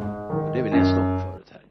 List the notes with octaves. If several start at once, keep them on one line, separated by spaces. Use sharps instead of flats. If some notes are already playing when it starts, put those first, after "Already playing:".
Already playing: G#2
D#3
F#2